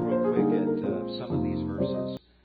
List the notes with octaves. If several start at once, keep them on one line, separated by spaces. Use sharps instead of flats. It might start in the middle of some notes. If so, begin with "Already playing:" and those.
Already playing: A#2 F3 A#3 D4
C5
G#4
D3 G3 A#3 D#4 G#4
A#4
A#4
A#2 G#3 C4 C5
F2 C3 D#3 A#3
C3 G3 C4 D5
D#5